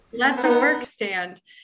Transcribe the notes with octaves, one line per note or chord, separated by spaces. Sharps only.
A#3
C4
B3
D#4
B3